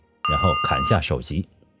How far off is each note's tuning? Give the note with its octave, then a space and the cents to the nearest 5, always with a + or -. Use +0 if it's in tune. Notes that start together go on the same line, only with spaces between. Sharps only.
D#6 -35